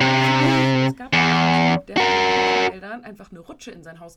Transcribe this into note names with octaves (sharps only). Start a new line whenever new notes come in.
C3
E2
F#4 A#4